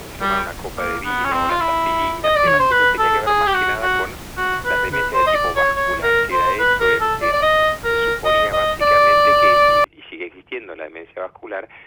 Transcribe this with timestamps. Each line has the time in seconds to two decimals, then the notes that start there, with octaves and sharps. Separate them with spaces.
0.21 G3
0.77 A#3
1.05 B3
1.24 C#4
1.33 C4
1.50 F4
1.60 E4
2.24 D#5
2.36 D5
2.48 C#5
2.59 C5
2.71 B4
2.99 A4
3.27 G#4
3.47 G4
3.54 F#4
3.82 F#4
4.37 F#4
4.65 B4
4.93 B4
5.14 C5
5.27 D#5
5.34 D5
5.56 C#5
5.76 C#5
6.03 A#4
6.32 C5
6.59 B4
6.80 A#4
7.01 A4
7.22 D5
7.33 D5
7.42 D#5
7.84 A#4
8.25 D#5
8.53 D#5
8.81 D5